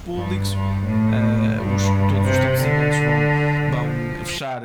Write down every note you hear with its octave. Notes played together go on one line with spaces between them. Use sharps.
G2
G2
A2
G2
C3
D3
F3